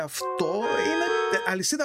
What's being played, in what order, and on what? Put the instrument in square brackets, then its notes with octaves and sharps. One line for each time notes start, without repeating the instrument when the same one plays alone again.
[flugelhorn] F#4 [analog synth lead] C5
[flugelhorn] G#4 [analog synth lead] A#4 [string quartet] D#6 G6 G#6
[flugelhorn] F#4 [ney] A4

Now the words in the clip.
αυτό είναι αλυσίδα